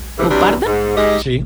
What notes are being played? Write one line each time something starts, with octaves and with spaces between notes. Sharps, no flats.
G#2 C3 E3
C3 E3 F#3 G3 D4
G#2
G#2 G#3 G4 D#5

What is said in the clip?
¿O parda? Sí.